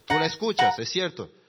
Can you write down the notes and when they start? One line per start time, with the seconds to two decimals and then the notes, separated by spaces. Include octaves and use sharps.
0.10 F#5 A#5
0.59 F#5 A#5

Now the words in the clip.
Tú la escuchas, es cierto.